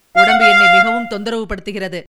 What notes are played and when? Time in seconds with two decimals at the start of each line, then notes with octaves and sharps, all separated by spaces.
0.16 F5
0.28 F#5
0.40 F5